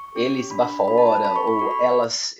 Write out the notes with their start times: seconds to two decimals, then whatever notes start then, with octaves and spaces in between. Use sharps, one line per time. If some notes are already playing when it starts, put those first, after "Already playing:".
Already playing: C#6
0.15 C#4 G4
0.51 D4 B5
0.87 F#4 A4 B5
0.98 A5
1.06 B5
1.24 C#4 B5
1.36 C#6
1.47 B5
1.59 F#4 A4 C#6
1.71 B5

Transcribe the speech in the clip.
ele esbafora ou elas